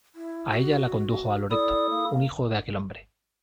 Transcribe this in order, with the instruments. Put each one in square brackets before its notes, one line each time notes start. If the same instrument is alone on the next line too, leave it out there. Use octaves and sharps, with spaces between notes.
[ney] E4
F#4
[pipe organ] E4 A4 D#6 [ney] D5
[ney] A#3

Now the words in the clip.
A ella la condujo a Loreto, un hijo de aquel hombre.